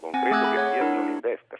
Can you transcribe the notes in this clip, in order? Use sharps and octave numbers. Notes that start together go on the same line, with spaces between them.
C4 F#5 G#5 A#6
A3 G#4 D6 E6 F#6 G#6
B5
C#5 F#5
D4 E4 A#4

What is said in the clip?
concreto che Fiat non investa,